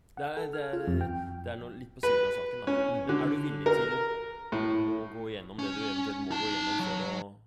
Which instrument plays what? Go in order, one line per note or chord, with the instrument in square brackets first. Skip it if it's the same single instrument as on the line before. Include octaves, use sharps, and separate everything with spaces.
[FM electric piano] F#5
A4
F6
F4
F2
G5
[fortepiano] B4
C#4
D3
A#4
A2
[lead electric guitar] C#4
D#4 A5
F#3